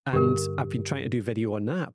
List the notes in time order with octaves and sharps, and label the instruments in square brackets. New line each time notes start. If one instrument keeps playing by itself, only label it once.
[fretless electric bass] G2 D3 [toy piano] G4 A#4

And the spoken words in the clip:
And I've been trying to do video on that.